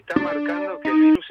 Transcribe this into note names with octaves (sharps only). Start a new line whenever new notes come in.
D4
D#4